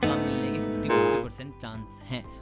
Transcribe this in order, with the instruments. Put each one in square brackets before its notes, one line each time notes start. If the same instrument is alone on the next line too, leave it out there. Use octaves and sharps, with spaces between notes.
[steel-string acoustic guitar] G#2 D#4 [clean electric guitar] A3 B3
[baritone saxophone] A#2 [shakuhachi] G#4